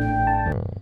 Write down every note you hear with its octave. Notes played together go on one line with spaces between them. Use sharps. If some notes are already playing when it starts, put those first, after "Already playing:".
Already playing: A1 A2 A3 D4 G5
A5